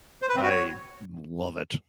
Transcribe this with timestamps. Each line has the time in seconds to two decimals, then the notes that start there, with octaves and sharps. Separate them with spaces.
0.22 C5
0.29 B4
0.36 C4
0.43 F#4
0.50 C#5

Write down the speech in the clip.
I love it.